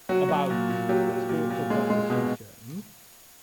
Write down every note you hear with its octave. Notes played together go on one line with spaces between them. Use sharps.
F#3 F#4
F#3
A#2
A#2
F#3 G4
F#3
A#2
A#2
G#3
G#3
B2